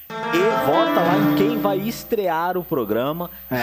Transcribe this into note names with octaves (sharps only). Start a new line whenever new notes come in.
A3
A#3
A3
C4
D4
E4
D4
F3
C3
D3